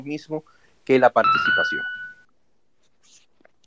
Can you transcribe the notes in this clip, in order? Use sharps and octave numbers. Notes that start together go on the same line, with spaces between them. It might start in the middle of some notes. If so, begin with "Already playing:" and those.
E6
F6
F#6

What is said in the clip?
mismo que la participación.